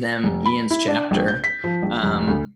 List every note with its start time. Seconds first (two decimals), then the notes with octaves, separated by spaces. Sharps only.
0.24 F1
0.46 B5
0.71 E4
0.88 D4
1.11 A#1
1.28 G6
1.44 B6
1.64 F3
1.82 A#1
2.03 F1
2.28 D2